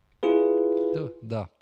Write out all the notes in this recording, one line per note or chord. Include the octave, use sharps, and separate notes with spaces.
E4 F4 G#4 B4